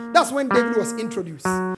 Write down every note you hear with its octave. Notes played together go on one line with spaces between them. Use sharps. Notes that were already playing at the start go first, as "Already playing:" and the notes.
Already playing: A#3
G3
A#3
F#3